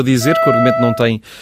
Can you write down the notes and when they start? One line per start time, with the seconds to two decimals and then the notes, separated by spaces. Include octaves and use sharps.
0.24 E5